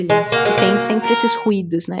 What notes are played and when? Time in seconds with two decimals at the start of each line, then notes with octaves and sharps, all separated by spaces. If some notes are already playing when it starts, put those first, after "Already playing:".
0.10 G#3
0.32 A#3 F#4
0.45 G#3
0.58 A#3
1.03 A#4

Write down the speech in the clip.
Lynch. E tem sempre esses ruídos, né?